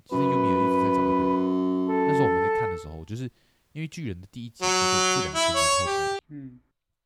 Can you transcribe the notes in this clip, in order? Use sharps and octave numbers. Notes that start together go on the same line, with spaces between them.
F#2 B4
A4
F#3
E4
C#5
G4